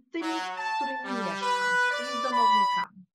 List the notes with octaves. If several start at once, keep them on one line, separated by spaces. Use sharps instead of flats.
F#3
A5
G3
B4
D5
B5